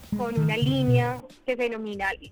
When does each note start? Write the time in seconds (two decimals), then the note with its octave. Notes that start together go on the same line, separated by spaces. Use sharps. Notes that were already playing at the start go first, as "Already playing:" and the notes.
0.12 G#3
0.37 D#3
0.62 C#3
0.87 B2